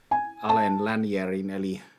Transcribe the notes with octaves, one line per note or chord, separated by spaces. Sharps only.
G#5
A5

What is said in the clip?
Alen Lanyerin eli